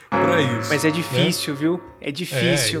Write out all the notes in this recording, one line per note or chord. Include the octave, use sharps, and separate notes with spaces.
G#2 C#3 E3 F#3 A#3